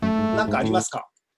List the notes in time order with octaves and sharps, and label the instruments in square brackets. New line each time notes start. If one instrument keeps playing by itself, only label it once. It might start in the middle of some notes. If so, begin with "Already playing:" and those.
[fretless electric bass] F#2 [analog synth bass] A3
[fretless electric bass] G#2
A2
G#2
A2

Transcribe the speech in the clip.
なんかありますか？